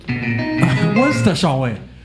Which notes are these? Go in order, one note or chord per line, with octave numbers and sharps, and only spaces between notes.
B2
A#2
D#4
C3
G#3
C5
A#2